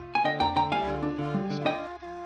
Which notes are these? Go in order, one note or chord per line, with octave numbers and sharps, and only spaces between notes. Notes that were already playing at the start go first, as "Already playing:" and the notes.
G#5
D3 D#5 G5
D4 G5 A#5
D3 G5 A#5
G3 F5 G#5
D3
D4
D3
G3
D3
D4 D#5 G5